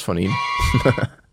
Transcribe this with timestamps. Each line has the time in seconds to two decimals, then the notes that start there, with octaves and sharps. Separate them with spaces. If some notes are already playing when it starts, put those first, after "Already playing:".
0.24 B5 C#6 D6 F6 C7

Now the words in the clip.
von ihm.